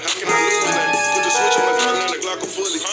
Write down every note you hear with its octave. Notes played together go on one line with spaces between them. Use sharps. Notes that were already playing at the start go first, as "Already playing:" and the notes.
G#4 A#4
D5 G#5 A5
A#4 B4 F#5
B3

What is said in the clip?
How can I lose now? Put the switch on the Glock now, the Glock will fully.